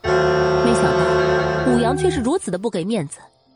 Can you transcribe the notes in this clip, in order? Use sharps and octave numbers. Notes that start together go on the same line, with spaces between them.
D#2 F3 F#3 A3 F#4 G5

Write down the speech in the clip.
没想到武阳却是如此的不给面子，